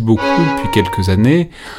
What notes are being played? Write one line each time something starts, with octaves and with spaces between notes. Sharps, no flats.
C#4 G#4 B4 C#5 G#5
A#4